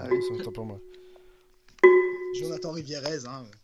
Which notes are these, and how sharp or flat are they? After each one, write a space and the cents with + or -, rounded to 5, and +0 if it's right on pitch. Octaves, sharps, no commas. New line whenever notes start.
F#4 -20
F#4 -25